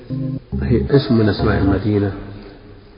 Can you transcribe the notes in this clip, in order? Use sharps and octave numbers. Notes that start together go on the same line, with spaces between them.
C3 D#3 C4
D2 C3 G3 G#3
D#4 E5
D2 A#2 C4 G#4 B4 F5